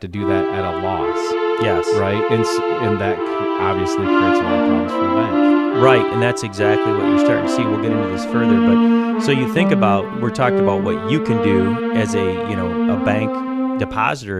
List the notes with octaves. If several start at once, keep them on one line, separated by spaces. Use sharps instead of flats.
E4 G4
F4 A4
F4 A4
E4 G4
D4 F4
A#3 D4
C4 E4
D4 F4
E4 G4
E4 G4
D4 F4
C4 E4
A#3 D4
A#3
A3
G3
A3
G3
A3
A#3
A#3
C4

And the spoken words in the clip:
to do that at a loss. Yes. Right. And, and that obviously creates a lot of problems for the bank. Right, and that's exactly what you're starting to see. We'll get into this further, but so you think about we're talked about what you can do as a you know a bank depositor,